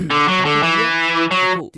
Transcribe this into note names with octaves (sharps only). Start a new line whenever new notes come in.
D3
F#3
D3
E3
F#3